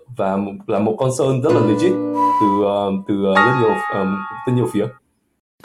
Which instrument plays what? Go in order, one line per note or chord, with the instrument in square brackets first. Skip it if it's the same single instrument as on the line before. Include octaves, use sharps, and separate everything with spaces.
[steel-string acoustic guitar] A#2 D4 B4
[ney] B5
[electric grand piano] G#5 A5 C#6 D#6 F6 A#6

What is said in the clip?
và là một concern rất là legit từ ờ, từ ờ, rất nhiều rất nhiều phía.